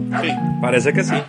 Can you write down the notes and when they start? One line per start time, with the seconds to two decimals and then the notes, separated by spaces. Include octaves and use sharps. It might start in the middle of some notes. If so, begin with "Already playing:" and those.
Already playing: B2 G#3 B3
0.29 F#5
0.37 D3 F3 A#3 G#5
0.93 D#3 G#3 B3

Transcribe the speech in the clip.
Sí. Parece que sí.